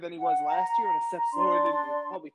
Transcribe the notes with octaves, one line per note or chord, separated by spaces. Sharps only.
F#5
A#5
D4 D5 C6